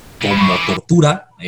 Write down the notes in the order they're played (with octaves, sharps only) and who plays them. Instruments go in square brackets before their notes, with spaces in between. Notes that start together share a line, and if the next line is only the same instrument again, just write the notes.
[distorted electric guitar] C#3
[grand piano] B5
[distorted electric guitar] D3 [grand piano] C#6
[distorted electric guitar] E3 [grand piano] D6